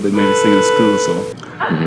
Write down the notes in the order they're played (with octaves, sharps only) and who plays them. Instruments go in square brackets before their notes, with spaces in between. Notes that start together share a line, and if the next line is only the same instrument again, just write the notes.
[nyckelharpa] A4 B4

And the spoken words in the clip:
They made me sing it in school, so mm-hmm.